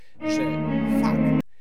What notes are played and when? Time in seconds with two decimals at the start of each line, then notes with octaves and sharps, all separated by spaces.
0.20 D#2 D#3 F#3 A3 D#4
0.66 C#4
1.10 C4